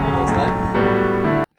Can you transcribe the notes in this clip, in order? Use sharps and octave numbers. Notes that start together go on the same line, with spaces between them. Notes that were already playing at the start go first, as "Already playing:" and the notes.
Already playing: D2 C#3 F#3 C#4
B1 A2 F#3
A2 G3 B3 F#4
D3 A3 E4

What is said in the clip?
няма да стане. В